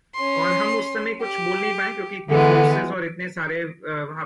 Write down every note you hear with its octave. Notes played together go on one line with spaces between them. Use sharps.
C#4 C6
G4
D3 E3 G#3 B3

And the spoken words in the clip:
और हम उस समय कुछ बोल नहीं पाए क्योंकि इतनी फोर्सेस और इतने सारे वहाँ